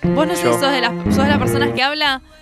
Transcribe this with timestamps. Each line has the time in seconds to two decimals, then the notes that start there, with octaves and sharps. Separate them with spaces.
0.04 F3
1.06 F2 G#2
1.43 A#2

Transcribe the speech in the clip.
Vos no sé si sos de las sos de las personas que habla.